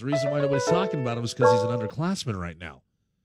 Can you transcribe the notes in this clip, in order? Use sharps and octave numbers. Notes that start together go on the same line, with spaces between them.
E5
D5
C#5
B4
F#4 A4 B4 E5
B4 D5 A5 C#6